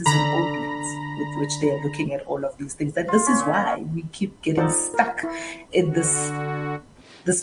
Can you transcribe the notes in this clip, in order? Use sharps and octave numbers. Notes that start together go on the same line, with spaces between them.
D3 A#5 B5 A#6
F4
C#4
A#2
A#5
D#4 F4 A4 C5 D5 F#5
A#4
E4
D3 F#4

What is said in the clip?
is an old lens with which they are looking at all of these things. And this is why we keep getting stuck in this this